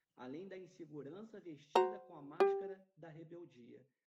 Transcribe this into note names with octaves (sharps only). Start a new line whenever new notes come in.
F#4 C5 A#5
G4